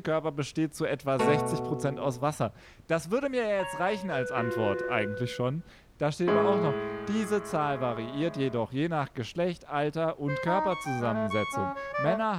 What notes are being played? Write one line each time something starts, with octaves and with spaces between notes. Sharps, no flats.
B2 A3 F#4
C#5 A#5
B4
F4 F#4
A2 G#3
C5
D#4
C#6
G5
G#3
A3
C#6
C#4
C#5
D5
A3